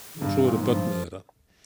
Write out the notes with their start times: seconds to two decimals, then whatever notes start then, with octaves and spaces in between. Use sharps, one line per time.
0.15 C#3
0.22 G2
0.36 D#3
0.45 A#2
0.51 G#2
0.59 F3
0.72 G2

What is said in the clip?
og svo eru börnið þeirra.